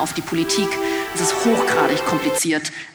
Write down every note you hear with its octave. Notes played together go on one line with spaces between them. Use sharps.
E4 G4
F#4 A4
G4 B4
A4 C5